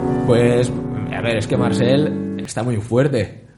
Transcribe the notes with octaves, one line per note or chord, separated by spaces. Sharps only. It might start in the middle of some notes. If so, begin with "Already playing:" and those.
Already playing: E1 D2 C#3 F#3 B3
D5
C#5
C#5
G2 E3 A3 C#4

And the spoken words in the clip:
Pues, a ver, es que Marcel está muy fuerte,